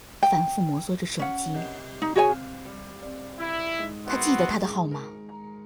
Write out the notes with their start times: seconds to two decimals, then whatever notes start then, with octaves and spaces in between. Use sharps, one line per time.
0.23 G5
1.19 C#4 F#5
2.02 D#4
2.16 F#4 G#4 C#5 G#5
3.40 E4
4.07 B3 C4 F#4 C5 F#5